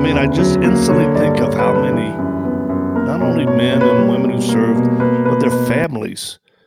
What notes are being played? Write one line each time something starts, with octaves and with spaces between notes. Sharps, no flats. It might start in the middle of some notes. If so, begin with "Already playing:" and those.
Already playing: E2 C#3 B4
D2
F#3
A#3
D3 C#5
G2 D5
A#3 C#5
B4
G2
B4
E3
F#2
B3
F#2
A#3 A#4
B2 C#5
B2 C#5
A#3 C#5
B4
C#5
G3
B2
A#3
B2
A#3 B4
B2 B4
B2 B4